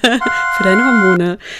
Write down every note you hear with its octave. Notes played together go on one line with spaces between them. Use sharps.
F5 F#5 C6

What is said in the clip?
für deine Hormone,